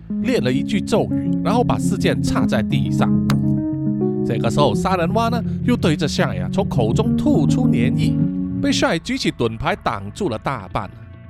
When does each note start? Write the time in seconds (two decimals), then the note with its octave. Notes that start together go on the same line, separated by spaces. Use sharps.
0.10 G#3
0.24 C#2
0.39 C#3
0.53 C#4
0.68 G#3
0.82 C#2
0.97 C#3
1.11 C#4
1.26 F3
1.40 F2
1.55 C#3
1.69 C4
1.84 F3
1.98 F2
2.13 C#3
2.27 C4
2.42 G#3
2.56 F2
2.71 C#3
2.85 D#4
3.00 G#3
3.14 F2
3.29 C#3
3.43 D#4
3.58 D#4
3.72 C#3
3.87 G#3
4.01 F#4
4.15 D#4
4.30 C#3
4.45 G#3
4.59 F#4
4.74 F3
4.88 F#2
5.03 C#3
5.17 F#2
5.32 F3
5.46 F#2
5.60 C#3
5.75 F#2
5.90 F#3
6.04 D#2
6.18 C#3
6.33 D#2
6.48 F#3
6.62 D#2
6.76 C#3
6.91 D#2
7.06 A#3
7.20 G#2
7.34 D#3
7.49 C#4
7.63 A#3
7.78 G#2
7.92 D#3
8.07 C#4
8.21 F#3
8.36 C2
8.51 A#2
8.65 C#4